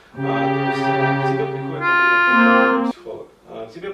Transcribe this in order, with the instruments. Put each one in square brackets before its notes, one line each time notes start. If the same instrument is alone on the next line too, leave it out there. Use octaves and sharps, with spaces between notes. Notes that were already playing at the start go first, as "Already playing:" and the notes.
[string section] C#3 G4
[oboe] F4
[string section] A#3 C4